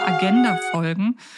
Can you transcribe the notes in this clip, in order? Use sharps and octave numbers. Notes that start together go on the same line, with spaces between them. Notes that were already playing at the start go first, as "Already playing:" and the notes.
Already playing: F#4 G#4 F5
F#5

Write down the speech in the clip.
Agenda folgen.